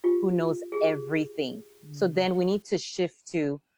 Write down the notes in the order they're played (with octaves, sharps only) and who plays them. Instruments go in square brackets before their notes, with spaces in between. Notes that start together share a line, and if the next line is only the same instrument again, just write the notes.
[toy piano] F4 G4
G4 G#4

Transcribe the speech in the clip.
who knows everything. So mm-hmm. then we need to shift to